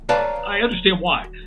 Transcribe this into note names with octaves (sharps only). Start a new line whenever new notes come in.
B4 C#5 D5 F5 A5 A#5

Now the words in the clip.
I understand why.